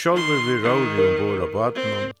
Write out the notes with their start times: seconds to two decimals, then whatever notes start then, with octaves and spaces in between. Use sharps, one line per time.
0.12 D#3 C6
0.63 D#3
0.98 A#4
1.75 C4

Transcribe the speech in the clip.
sjálfur vi råri um av badenon